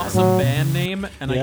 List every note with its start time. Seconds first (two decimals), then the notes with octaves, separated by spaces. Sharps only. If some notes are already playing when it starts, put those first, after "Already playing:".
0.14 A2 F#3
0.43 B2
0.57 C#3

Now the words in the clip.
awesome band name, and Yeah.